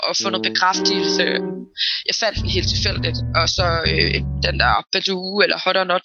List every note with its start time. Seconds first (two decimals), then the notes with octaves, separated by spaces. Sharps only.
0.20 A2
0.73 F#3 D#4 G4
2.36 F1 B1 G2 A3
2.96 D1 A#2 B3
3.58 D2 A2 C3 F3
3.85 C#2 C#3 F#3 G3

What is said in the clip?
at få noget bekræftelse. Jeg fandt den helt tilfældigt, og så øh, den der Badoo, eller Hot or Not,